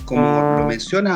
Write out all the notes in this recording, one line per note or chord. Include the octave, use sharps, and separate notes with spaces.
D3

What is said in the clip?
como lo menciona